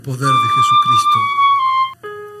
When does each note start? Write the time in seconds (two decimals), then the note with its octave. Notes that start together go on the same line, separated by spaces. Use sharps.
0.24 D6
1.14 C#6
1.37 C#6
1.59 C6